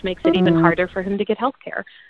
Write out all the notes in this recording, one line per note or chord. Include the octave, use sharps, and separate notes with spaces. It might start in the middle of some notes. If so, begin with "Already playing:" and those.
E4
F#3
E3